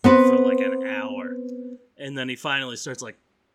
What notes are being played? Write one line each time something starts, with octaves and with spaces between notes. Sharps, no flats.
B3 C4 B4